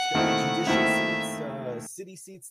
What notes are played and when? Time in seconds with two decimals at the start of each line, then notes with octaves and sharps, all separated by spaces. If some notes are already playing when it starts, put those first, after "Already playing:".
Already playing: F#5
0.14 D#2 D#3 A3 C4 E4
0.66 D#2 D#3 A3 C4 E4 E5